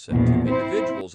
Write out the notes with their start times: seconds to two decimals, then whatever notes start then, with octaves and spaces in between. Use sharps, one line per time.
0.11 A#1 E2 B2
0.50 C4 E4 C5